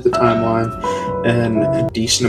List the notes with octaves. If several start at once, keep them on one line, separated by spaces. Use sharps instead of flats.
F#3 E5 E6
F#3
F#3
F#3 B4 B5
F#3
F#3
C#3 E4 E5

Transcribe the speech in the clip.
the timeline, and a decent